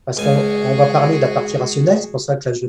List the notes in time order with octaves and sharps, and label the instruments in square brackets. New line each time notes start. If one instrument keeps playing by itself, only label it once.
[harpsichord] C#2 G#5 [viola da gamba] F#4 G#4